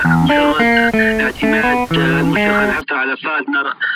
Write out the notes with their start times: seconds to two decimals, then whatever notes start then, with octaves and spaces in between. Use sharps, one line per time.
0.05 E2
0.29 D4
0.59 A#3
0.94 A3
1.43 A3
1.63 B3
1.91 E3
2.36 G#3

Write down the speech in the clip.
مجرد اعتماد المشير خليفة حفتر على فاغنر